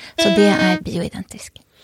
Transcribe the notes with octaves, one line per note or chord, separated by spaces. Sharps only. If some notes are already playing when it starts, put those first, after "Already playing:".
E4
D#4
D#4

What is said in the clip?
Så det er bioidentisk.